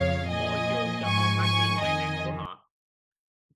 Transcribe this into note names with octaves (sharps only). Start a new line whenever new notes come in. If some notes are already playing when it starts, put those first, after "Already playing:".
Already playing: F2 C#3 F3 C#5 F5
A#2 F3 D#5 G#5
G#2 F3 G#5 C#6
G#5 C#6
F2 D#3 D#5 G#5